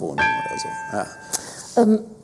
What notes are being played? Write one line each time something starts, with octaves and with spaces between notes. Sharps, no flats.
A5 G6 G#6 D7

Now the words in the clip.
Wohnung oder so? Ja. Ähm,